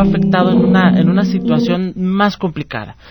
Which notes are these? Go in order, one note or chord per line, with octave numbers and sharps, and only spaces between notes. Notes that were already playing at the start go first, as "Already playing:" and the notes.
Already playing: E3 G3
B3
F#3 A#3
A#3
B3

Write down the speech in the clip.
afectado en una, en una situación más complicada.